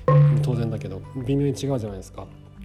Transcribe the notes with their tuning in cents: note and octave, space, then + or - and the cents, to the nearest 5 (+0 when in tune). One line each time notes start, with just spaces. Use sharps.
D3 -15